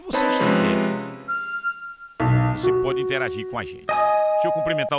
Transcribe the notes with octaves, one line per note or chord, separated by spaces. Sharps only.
C4 D#4 B4 C#5 A5 B5
C3 F3 G#3 C#4 B4
F6
B1
F#4
D#5 G#5 D#6